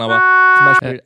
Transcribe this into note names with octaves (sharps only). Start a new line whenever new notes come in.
F#4